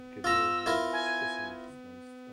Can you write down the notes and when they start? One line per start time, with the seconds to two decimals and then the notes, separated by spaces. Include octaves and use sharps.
0.24 F4 A#5 E6
0.66 E4 F4 A#4
0.93 G#5